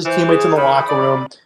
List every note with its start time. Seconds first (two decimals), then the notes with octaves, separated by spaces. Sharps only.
0.06 E3 C5
0.27 G#4
0.57 D#3 B5
0.89 D5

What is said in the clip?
his teammates in the locker room.